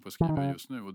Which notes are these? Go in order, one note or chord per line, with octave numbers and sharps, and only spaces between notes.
E3
D#3
C#3